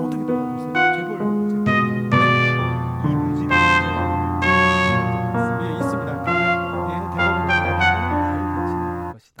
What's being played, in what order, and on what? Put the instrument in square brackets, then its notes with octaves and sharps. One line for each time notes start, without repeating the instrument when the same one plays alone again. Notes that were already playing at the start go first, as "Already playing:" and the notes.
Already playing: [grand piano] D#3 B3
B3
[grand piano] F4 [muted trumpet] F#5
[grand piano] G#3
[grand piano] B2 [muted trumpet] D#5
[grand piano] B2 [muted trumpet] D5
[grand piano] F2
D3
[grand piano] F2 [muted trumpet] C5
[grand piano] F2
[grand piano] F#3 [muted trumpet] C#5
[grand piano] A#2
A#3
C#4
[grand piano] F3 [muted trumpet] F5
[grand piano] F2
[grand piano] F2 [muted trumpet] F5
[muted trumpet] G5
[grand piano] F2
[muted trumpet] F#5
[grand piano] D4
F3